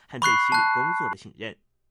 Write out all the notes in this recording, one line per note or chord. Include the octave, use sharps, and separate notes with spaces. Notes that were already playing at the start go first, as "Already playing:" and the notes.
B5 C#6 F#6 C7
A5 F#6